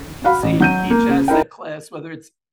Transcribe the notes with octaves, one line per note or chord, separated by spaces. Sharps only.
F#4 F5 B5
A1
F#3 G6 D#7
A#3
C#3
D#4 E4 A#4 G5